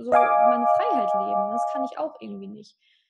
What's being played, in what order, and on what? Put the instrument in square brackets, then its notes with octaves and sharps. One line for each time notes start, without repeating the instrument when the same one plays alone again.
[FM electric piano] D#5 F5 G#5 D6